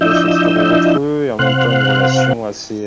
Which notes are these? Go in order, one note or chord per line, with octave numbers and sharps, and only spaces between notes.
F3 D4 E4 D#5 E6 G6
C3 C5 F5 F#5 F#6